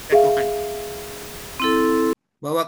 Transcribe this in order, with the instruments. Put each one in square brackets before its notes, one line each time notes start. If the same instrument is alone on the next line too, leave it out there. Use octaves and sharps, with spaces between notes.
[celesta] G#4 E5 F5
[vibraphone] C4 E4 A4